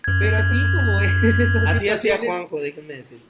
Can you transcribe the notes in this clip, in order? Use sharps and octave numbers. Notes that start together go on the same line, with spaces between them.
F#2 G#6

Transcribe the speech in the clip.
Pero así como es. Así hacía Juanjo, déjenme decir.